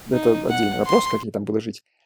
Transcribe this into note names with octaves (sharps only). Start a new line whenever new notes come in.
D#4
F#5
C6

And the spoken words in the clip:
Это отдельный вопрос, как ей там было жить.